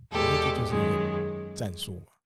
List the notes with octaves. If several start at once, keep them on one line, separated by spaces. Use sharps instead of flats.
E2 B2 G#3 G4 A4
F#2 D#3 G#3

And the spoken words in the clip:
哦，因为这就是一个战术嘛。